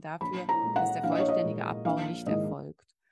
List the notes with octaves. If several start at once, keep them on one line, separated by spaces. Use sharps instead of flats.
A#1 B5
A#5
A#2 G#3
F#5
A#1 F5
D#5
C#5
D#5
A#2 G#3
A#1 F5
G#2 D#3 G#3 D#4 D#5